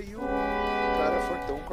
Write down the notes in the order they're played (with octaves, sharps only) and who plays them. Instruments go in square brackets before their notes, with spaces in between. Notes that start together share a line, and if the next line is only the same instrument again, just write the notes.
[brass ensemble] G#3 B3 C#4 G4 B4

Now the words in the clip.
e o cara fortão com